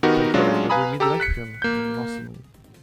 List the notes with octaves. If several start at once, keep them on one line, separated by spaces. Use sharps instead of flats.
D#3 B3 D#4 F#4 G4 A#4
F#3 G#3 C#4 D4 F4
B4 F5 G#5 A#5 B5 D#6
G4 A4 A#5 E6
F#6 B6 C#7
A#3 G6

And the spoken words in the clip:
Pelo que eu lembro. Eu dormi durante o filme. Nossa, não